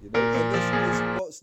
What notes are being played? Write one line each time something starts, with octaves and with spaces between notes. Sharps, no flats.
A#2 A#4
A#2
F3
A#2 G#4
A#2